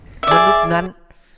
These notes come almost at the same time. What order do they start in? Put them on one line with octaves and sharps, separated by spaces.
E5 D5 G#4